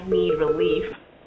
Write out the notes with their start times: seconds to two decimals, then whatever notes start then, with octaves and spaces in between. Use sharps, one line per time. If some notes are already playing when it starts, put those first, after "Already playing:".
0.12 A4
0.29 A#4
0.48 A#4
0.60 A4
0.71 A#4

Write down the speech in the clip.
I need relief.